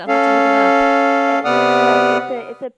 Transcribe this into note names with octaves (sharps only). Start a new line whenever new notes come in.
C#4 A4 F5
C3 B3 D5 F#5 D#6 F6